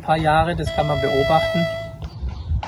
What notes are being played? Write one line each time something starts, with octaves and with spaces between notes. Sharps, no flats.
E5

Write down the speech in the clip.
paar Jahre, das kann man beobachten.